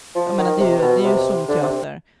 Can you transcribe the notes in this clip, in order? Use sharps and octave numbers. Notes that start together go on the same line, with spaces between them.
F3
D#3
C3
B2
C3
D3
C3